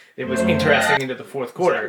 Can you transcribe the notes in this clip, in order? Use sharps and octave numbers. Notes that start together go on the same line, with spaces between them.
F#2 F#3 A3 C5
D#5 F5 G5 A5 F#6 A#6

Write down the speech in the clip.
It was interesting into the fourth quarter.